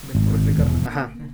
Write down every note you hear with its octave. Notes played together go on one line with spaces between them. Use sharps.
G#1
E1